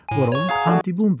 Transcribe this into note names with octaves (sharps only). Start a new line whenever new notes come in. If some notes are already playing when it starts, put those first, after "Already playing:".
A2 G#5
C#5 C#6
G#4 F5 F#5 A#5
A3 D4 F#4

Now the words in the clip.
որոնք հանդիպում